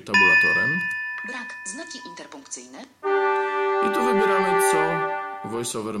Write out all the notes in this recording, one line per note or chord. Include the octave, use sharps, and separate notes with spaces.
B5 A6 D#7
D4 G4